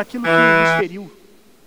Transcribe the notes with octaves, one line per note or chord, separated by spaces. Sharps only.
E3